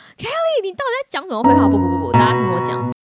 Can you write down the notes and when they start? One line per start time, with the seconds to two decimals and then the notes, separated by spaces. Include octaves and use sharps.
1.44 F#2 B4 A#5
2.14 B2 A#5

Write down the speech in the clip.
，Kelly，你到底在讲什么废话？不不不不，大家听我讲，